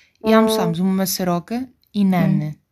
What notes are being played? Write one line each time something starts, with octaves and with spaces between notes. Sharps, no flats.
A3